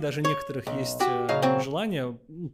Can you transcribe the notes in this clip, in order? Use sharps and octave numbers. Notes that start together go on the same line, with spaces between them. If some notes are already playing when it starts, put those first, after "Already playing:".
C#5
B1
F#4 G4
C#3 F#3 D#4 F5
C#3 F#3 C4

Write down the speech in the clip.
даже некоторых есть э, желание,